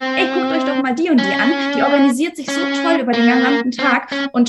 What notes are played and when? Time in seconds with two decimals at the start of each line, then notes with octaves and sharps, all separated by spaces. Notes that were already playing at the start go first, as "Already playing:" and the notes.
Already playing: C4
1.18 C#4
2.48 C#4
3.13 A#3
3.79 C4
4.12 C#4